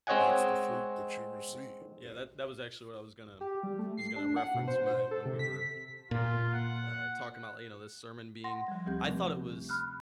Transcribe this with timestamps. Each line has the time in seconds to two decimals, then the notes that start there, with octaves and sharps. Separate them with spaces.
0.07 G#3 C4 C#5 D#5 F#5 G#5
3.41 G4
3.63 G3
3.79 A3
3.98 C7
4.16 D4
4.36 F#5
4.54 B2
4.68 C5
4.86 C5
5.11 A4
5.25 C3
5.39 B6
6.11 A#2 F4
6.54 F#5
8.44 F#5 C6 A#6
8.68 F3 G3
8.86 D2 G3 C4 G4 G6
9.06 C3 F3 A3
9.69 B5 F6 F#6